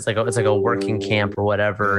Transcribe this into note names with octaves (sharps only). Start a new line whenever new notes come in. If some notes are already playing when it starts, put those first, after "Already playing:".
G4
G2
G#2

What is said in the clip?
It's like a, it's like a working camp or whatever.